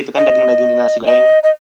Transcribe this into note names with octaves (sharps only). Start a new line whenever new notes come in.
D#5
D#5
D#5